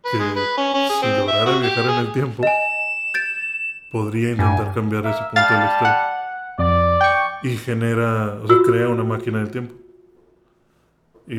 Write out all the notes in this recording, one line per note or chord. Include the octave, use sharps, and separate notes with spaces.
B4
G#3
B4
C#4
C#4
G#4
C4
E5
F#4
G4
G#4
D#5 G#5 E7
G6 A6 D7
G2 G#5
A#3 E5
G3 F5 A5 A6
F#5
F2 D5
G5 C#6
F4 F#4 E6